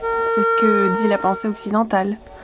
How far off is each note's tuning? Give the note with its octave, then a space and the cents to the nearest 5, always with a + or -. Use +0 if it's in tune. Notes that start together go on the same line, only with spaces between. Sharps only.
A#4 -30